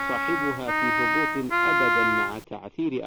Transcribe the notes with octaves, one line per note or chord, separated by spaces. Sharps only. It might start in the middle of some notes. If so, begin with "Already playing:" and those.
Already playing: C#4
D#4
F4